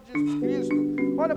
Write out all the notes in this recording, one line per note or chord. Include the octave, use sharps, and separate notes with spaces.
D3 D4
G3 B3 F#4
D3 D4
G3 B3 C#4 F#4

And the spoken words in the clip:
de Jesus Cristo. Olha